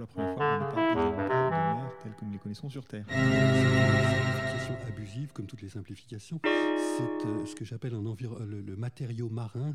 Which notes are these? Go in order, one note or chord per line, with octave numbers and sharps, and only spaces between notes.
F#2
D3
C#3
E4
E2
G2
C3
E3
G#1 C3 E5 F6 A#6
D#4 F4 G#4 D5 C#6